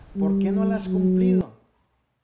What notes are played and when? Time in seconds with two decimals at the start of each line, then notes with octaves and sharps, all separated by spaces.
0.16 G3
0.86 F#3